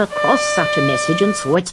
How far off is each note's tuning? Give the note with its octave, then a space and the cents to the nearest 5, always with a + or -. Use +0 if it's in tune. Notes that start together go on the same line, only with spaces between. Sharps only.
D5 +25